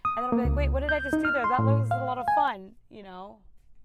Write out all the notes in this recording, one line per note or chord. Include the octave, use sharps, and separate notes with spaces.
D#6
A#3
C#2
G6
D#4
F6
C6
A2
F5
G#5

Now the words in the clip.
And then I'll be like, wait, what did I just do there? That was a lot of fun, you know?